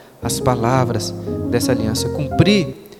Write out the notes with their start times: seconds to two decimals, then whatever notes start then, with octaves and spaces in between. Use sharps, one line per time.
0.22 C#2 C3 D#3 G3 A#4
0.41 G#4
0.57 F4
0.75 G#1 G#2 F3
1.27 G1 F2 D#3 G#4
1.45 C#4
1.62 C#4
1.70 C4
1.78 F1 F2 C3 C#4
1.96 A#4
2.14 C5
2.31 C#2 C3 G3 F5
2.39 C5
2.48 C#5